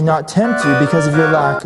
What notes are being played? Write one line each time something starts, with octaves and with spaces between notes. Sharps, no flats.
C5 D5 E5 F#5
F#4 G4 B4 D5 G5 D#6
A#4 D5
F#4 A#4 B4 C#5 F5 D6
G#3 C4 F4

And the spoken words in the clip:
not tempt you because of your lack